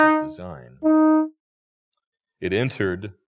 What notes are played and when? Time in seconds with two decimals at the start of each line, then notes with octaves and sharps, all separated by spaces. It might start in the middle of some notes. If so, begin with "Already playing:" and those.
Already playing: D#4
0.84 D#4